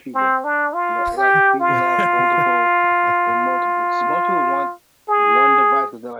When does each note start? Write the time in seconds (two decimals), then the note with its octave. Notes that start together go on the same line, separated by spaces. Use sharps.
0.14 C4
0.44 D4
0.73 F4
1.17 G4
1.60 F4
5.09 G#4